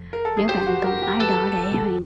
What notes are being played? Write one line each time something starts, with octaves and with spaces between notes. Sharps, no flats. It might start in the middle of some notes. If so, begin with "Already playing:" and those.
A#4
A4
G#4
G4 C5
F#4
G4 A#4
G4
A4 B4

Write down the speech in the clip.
Nếu bạn cần ai đó để hoàn